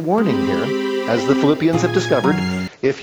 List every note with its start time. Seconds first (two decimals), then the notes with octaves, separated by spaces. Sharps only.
0.18 G#3 C4 G4 B5
1.73 A#2 F4 G#4 G#5 G#6
2.24 F#2 F#3 A#5 F6 C7